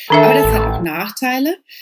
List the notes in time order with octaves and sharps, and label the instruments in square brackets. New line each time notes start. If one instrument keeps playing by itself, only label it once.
[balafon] D#3 D4 E5 [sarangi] A4
[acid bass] A1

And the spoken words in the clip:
Aber das hat auch Nachteile.